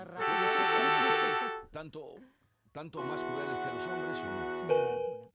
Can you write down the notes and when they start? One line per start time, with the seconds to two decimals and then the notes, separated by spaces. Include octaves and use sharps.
0.19 F#4 G4 A4
2.97 E2 F#4 C6
4.69 A#4 B4 G#5